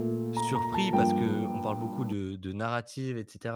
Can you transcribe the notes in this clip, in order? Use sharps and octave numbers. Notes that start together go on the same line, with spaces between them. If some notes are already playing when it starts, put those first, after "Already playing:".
Already playing: A#2 A3
A#5
A#5
A5
G2 F3 A#3 G5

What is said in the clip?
surpris parce que on parle beaucoup de, de narrative, etc.